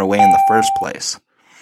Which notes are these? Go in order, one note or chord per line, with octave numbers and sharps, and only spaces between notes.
G5